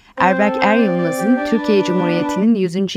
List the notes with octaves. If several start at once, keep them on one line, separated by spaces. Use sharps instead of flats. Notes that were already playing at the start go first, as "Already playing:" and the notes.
C4 C5
A4
C5
D5
D5
G4
D4 D5
B4
B4
B3
B4